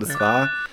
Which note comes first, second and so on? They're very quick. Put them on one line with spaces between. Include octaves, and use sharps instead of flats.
A6 D6 F#6